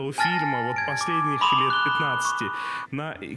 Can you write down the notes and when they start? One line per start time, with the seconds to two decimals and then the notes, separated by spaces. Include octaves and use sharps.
0.18 G#5 A5 F6 A6 A#6
0.76 G#6 D7
1.01 D6
1.41 B5 C6 D6 D#6 E7 F7
1.70 F#6 G7
2.25 C#6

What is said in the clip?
у фильма, вот последних лет 15 на